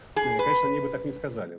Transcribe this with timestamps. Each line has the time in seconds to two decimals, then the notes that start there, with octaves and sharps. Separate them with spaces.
0.16 G#4
0.39 B4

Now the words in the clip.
э, конечно, они бы так не сказали.